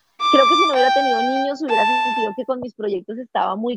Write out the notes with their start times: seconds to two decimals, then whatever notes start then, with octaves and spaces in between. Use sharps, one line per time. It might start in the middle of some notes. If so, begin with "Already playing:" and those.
0.21 D6
0.76 G5
1.70 A5